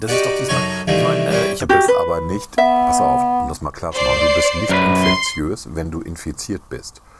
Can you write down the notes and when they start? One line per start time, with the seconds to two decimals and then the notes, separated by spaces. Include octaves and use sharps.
0.08 D#4 F#4 G4 D5 F#5
0.48 F#2 F#3 D#4 A4 C#5 C6
0.87 C3 D#3 E3 G3 A3 A#3
1.30 G3 C4 C#4 E4
1.69 F#4 G4
1.88 B4
2.58 B3 E5
3.94 C5 D5 C7
4.69 F#2 A#4 B4
5.03 C6 C7